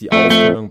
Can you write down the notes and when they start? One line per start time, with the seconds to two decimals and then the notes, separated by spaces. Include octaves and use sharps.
0.12 F2 A3
0.30 A3